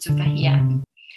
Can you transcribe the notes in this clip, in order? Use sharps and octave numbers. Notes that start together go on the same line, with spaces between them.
D3
D3
C#3
C3